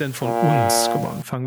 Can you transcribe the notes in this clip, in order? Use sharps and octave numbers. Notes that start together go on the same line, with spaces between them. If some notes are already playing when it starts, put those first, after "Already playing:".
A#2